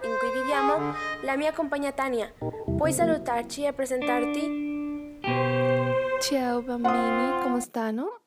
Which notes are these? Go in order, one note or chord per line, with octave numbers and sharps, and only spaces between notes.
C5
G#4
D3
D#5
A#2 D#4 G4 A#4
A4
E2 C3 G3 E4
C#3 C4
F#3 A#3 E4
D4
B2 G4 C5
C4 F4 F#5 C6 D#6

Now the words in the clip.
in cui viviamo la mia compagna Tania. Puoi salutarci e presentarti? Ciao bambini, come stanno?